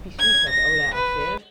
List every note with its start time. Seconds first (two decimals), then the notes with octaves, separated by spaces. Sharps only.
0.20 G#6
0.49 A#6
0.94 B4